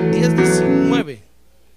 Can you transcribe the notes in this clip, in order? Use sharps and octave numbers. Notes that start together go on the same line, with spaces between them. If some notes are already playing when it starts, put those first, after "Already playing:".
Already playing: E3 F#3 A3
E3
F#3 B3
C#3